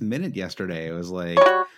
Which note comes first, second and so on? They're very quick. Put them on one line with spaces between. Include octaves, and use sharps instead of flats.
C#5 G3 F#4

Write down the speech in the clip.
minute yesterday. It was like